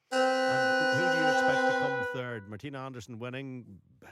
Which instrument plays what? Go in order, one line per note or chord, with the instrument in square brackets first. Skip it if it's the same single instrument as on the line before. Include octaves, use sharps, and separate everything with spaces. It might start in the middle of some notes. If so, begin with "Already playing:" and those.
[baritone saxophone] C4 [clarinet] B4